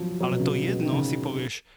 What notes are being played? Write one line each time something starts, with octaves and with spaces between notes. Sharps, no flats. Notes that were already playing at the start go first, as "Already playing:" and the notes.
Already playing: F3 F#3
F#3
B2
C#3
B2
D#3
C#3